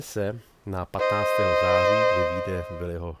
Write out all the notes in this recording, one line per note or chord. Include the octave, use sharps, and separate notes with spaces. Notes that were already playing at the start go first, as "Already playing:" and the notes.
C5 D#5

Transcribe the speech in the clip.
se na 15. září, kdy vyjde Viliho